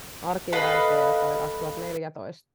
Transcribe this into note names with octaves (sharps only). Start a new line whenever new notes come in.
A4 B4 D#5 F5